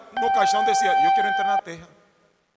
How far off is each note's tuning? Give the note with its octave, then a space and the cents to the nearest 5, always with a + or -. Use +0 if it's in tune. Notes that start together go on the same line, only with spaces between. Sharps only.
G5 -10